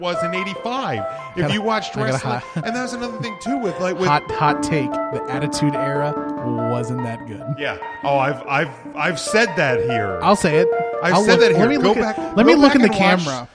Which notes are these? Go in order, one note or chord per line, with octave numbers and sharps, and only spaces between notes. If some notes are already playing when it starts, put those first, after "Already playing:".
E5
C6
C5
G5
E5
C6
C5
G5
F5
C5
C5
C6
F5
C5
C5
C6
F5
C5
C5
C6
A4
D4
D4
E5
A4
D4
D4
E5
A4
D4
D4
E5
A4
A#5
D4
E5
A4
A#5
D4
E5
A4
A#5
D4
E5
D5
A#5
A#4
F5
D5
A#5
A#4
F5
D5
A#5
A#4
F5
G4
G5
E4
D5
G4
G5
E4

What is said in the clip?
was in '85. If gotta- you watched wrestling, hi- and that was another thing too with like with hot hot take. The Attitude Era wasn't that good. yeah. Oh, I've I've I've said that here. I'll say it. I've I'll said look- that here. Let me go look back. At, let me look in the watch- camera.